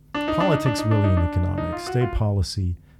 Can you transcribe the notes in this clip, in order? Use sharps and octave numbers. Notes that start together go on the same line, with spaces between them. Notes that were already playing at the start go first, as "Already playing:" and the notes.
D4
D#4
D4
D#4
D4
D#4
D4
D#4
D4
D#4
F4
F#4
F4